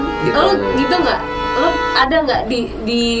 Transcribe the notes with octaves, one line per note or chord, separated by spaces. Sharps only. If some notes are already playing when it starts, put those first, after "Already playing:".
Already playing: G#4 A#4
A4 B4
A4 B4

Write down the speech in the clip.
Gitu. Lo gitu nggak? Lo ada nggak di di